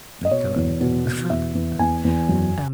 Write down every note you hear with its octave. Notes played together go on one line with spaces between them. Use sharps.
D#5
B2 C#5
E2
B2
B2
E2 E5
E2
E2 G#5
E2
F#2